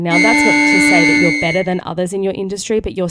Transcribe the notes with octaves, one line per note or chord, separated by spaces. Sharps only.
D4 C7 C#7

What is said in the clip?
Now, that's not to say that you're better than others in your industry, but you're